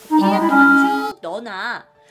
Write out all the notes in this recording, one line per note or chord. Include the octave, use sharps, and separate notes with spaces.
D#4
G3
G#3
E4
C#4